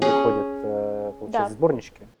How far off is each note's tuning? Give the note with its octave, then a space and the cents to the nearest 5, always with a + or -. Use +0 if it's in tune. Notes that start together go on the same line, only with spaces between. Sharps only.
C#4 +0 G#4 +0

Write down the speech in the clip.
выходят, э, получается, да. сборнички.